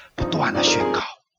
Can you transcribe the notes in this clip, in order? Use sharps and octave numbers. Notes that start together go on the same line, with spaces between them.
G2 F3 C4 D#4
G2 F3 C4 D#4 D5
A#4
G#4